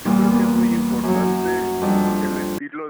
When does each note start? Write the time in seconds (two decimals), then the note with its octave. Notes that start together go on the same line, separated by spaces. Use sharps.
0.05 E2 A#2 G3
0.31 A#3 B3
1.03 F#2 F#3
1.82 F2 G3 D4